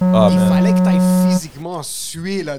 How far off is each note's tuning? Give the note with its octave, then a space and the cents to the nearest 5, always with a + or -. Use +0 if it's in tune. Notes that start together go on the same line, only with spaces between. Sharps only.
F#3 -20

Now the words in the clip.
Ah, il man. fallait que tu ailles physiquement suer, là.